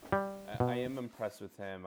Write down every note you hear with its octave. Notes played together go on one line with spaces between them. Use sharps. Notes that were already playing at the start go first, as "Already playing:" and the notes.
G3
B2